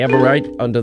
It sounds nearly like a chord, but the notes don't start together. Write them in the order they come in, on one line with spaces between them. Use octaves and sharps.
A#4 G#4 D4 C4 B4